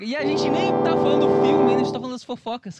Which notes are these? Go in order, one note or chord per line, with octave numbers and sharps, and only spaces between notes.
E2 A2 D3 B3 G4